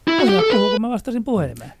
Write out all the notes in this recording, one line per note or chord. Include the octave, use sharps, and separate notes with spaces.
E4
F#4
G4
A4
B4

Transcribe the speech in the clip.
Voidaan puhua, kun mä vastasin puhelimeen.